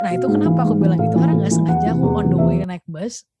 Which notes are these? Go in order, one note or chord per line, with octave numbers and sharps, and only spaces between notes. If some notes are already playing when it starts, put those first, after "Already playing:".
Already playing: F5
B2
G#2
E3
G#2
E3
A2 F5
E3
A2
E3
E2 F#5
C3 E3
E2
C3 E3
E2 E5